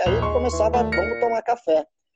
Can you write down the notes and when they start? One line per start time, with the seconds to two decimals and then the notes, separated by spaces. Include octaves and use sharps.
0.06 A#1 D#2 F7
0.22 G#3 C6 C#6
0.53 E3
0.73 A#2 A3
0.92 A#2 F6 A#6 C#7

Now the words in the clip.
Aí começava, vamos tomar café.